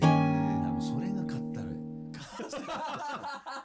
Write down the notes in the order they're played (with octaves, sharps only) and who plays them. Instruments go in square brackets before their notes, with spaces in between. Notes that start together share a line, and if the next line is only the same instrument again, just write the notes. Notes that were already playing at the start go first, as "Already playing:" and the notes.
[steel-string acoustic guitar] D#3 A#3 C#4 G#5